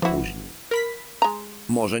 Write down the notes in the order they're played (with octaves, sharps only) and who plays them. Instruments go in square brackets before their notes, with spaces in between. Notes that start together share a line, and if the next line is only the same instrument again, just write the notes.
[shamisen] E3 F#4 [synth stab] F3 E4
[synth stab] A#4 B5 B6
[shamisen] G#3 A#5